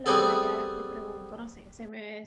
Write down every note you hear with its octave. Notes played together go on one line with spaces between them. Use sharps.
G3 B3 C4 G#4 A4